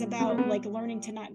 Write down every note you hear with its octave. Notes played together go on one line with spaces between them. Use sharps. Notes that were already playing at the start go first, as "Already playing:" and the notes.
Already playing: A#2 G3
B3
A#3
B3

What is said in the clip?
about like learning to not